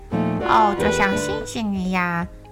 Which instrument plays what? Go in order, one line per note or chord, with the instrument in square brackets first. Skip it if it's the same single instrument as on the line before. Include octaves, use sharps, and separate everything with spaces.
[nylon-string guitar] A#2 F3 D#4 [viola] A3
[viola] F4 F#4 [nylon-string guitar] D5
[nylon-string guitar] E2 G4 A#4 [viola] B4
[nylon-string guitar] D3 A3 D4